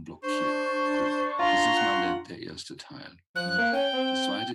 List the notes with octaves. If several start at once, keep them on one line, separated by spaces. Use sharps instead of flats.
D4 C5 C#6
F4 A#5 C6
F#5
F3 F#6
A#3
C#4 G5
C4